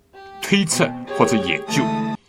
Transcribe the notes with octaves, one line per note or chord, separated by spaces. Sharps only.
G4
B2 C4
G4 G#4 C#5
D3 E3 G#3 A3 A4 D#6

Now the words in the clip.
推测或者研究。